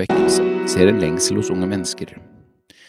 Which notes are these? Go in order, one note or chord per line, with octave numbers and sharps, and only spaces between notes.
F#3 G3 B3 E4 F#4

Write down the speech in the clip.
vekkelse. Ser en lengsel hos unge mennesker.